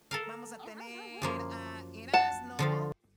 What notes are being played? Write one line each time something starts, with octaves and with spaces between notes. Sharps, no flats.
A4 A#4 F5
F#2 F3 A#3
F#5 A5
D3 F3 F5